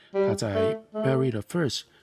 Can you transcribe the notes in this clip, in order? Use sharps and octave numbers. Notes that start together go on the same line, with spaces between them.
G3
A3
A3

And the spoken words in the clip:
他在 Mary the First